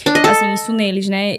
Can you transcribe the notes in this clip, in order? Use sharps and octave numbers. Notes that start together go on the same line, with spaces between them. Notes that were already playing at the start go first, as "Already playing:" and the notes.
D4
D#5
A4